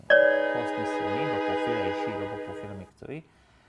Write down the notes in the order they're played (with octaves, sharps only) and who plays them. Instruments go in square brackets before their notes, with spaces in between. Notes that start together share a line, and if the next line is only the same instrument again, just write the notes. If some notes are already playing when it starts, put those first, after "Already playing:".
[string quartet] D#4 G#4 B4 [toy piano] C#5 D5